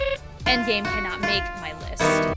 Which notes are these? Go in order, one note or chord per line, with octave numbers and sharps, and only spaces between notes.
F4
F#4
F4
D#3 G3 B3 E4 F#4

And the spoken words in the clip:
Endgame cannot make my list.